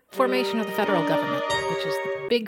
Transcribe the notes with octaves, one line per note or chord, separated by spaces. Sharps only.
G3 A#4 D#5
D4 D5
G4 C#5 A#5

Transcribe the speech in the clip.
formation of the federal government, which is the big